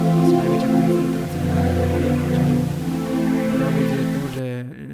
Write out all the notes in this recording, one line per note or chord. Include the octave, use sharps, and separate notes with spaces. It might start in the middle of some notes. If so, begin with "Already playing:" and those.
Already playing: E3 A3 C4 F4
F2 D3 F3 B3
E3 A3 C4